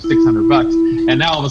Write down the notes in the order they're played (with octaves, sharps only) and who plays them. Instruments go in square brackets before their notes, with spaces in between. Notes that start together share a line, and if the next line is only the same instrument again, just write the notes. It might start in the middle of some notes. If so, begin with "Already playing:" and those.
[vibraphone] E4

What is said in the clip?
six hundred bucks. And now all of a